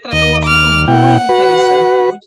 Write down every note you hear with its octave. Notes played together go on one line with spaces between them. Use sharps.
D#2 D#5
D6 F6
B2 E4 F#5 G5
F#4 B4